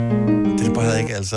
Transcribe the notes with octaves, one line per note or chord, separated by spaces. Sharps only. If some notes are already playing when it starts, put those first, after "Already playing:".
Already playing: A#2
G#3
D#4
G3
A#3
D#3